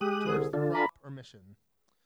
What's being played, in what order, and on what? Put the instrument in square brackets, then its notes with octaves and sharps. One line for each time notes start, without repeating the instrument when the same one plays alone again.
[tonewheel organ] G#3 D#6 F#6 [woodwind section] G4
[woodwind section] C2 D3 G#4
[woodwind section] D3 [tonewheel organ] D4 F4 A4
[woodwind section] A#5 B5